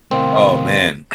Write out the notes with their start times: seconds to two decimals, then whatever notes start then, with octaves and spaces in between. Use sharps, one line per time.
0.11 D2 B2 C4 A#4 D#5 F5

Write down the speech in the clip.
Oh man.